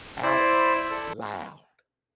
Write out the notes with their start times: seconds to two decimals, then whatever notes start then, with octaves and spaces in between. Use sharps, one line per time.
0.23 E4 C5 D5
0.91 A4